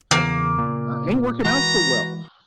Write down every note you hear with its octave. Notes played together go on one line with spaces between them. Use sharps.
E2 C#3 A#3
A#2
E3 G#3 F#4 B4 A#5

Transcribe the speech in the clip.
Yep, uh, ain't working out so well.